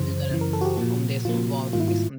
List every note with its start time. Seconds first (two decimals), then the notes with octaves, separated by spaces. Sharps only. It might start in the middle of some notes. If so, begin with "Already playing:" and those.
Already playing: F#2 C#3 E3 C5
0.30 F#2 C#3 E3
0.41 A#4
0.53 A4
0.61 F#4
0.65 G4
0.77 A#2 F3 A#3 F#4
1.25 A#2 F3 A#3 F4
1.73 G#2 D#3 G3 A#3 F4
1.80 E4
1.88 F4